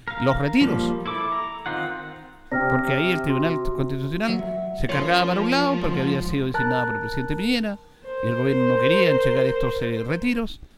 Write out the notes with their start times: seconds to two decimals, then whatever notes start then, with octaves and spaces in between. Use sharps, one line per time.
0.08 A#4 F5
0.61 F3 G3 A#3
1.06 E4 A4 D6
1.32 A#5
1.66 D#3 C4 D#4 F4 F#5
2.52 C3 G5 F6 A#6
3.27 F#4 C6
4.29 F#3 E5
4.89 F3 C#4 A#4 C#5 C6
5.84 G#2
6.54 A#4 A5 F#6
8.07 A#4 C5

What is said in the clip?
los retiros. Porque ahí el Tribunal Constitucional se cargaba para un lado porque había sido designado por el presidente Piñera y el gobierno no quería entregar estos eh, retiros.